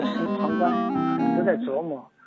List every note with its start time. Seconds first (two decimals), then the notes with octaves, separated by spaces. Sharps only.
0.03 G#3 B3
0.14 A3
0.25 G3 G#3
0.38 G#3
0.49 A3 E4
0.64 B3
0.72 G3 A#3
0.90 C#4
0.95 E3 C4
1.18 C3 C#4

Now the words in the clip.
旁旁观啊，嗯你都在琢磨，